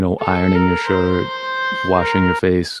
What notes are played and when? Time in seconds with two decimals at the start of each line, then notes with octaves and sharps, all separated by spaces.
0.20 A4
0.55 A#4
0.90 C5
1.97 A#4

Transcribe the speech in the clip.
know, ironing your shirt, washing your face,